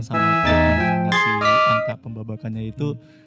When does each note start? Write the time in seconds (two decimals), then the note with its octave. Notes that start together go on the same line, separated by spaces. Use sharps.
0.13 E3 E5 G#5 E6
0.43 E2 D#4 A6
0.78 F3 G5
1.12 G#4 C6 G#6 A6
1.41 D#5 D6 D#6 F6 B6